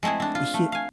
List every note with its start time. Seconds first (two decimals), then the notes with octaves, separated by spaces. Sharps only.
0.03 G#3 A3 C4 E4 G#4
0.20 C4 D4
0.35 F4
0.54 A3
0.72 F5 G#5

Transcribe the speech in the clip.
Ikke